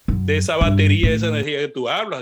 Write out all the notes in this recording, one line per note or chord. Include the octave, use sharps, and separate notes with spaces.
F#2
G2
A2